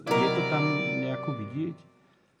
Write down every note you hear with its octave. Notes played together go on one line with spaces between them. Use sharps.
C3 F#3 E4 A#4 D5 D#5